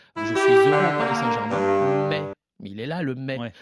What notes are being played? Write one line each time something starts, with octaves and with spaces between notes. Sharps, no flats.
E4
G4
D3
A#3
G2